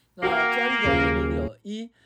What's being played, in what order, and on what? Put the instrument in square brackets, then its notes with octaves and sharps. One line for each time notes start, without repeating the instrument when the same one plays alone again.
[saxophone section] A#3 [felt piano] F#4 F5 G5
[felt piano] D#1 C#3 F5